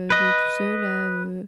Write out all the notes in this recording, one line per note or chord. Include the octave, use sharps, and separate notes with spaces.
B4 D#5